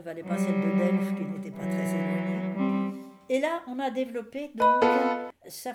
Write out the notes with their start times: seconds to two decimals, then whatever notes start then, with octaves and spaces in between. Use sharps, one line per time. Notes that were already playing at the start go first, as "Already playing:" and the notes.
0.24 F#3 G3
1.55 E3 F#3
2.55 G3 C4
4.60 B4 D#5 B5
4.82 B3 F4 A4 B4